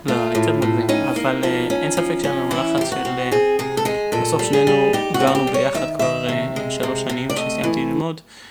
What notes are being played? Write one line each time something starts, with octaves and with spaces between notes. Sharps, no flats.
A3 F4
A2
A2
C#4 D#4
A#3
F3
C#4
F3
C#4
E3 E4
C3 G4
F#4
C4
C4 G#4
C3 G#4
A4
G#3 G#4
A#2 A4
G3
G#4
G3
D#4 G4
F#4
C4
F#4
G4
G3
C#5
D#3 E5
D#3 E5
C3
G#3
C3
C3
D5
A3 D#5
E3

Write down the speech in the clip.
לא, אני קצת מגזים. אבל אה, אין ספק שהיה לנו לחץ של... אה, בסוף שנינו גרנו ביחד כבר אה, אה, שלוש שנים שסיימתי ללמוד,